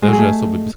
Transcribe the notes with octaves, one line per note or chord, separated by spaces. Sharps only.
G#3
F#3
G#4
A3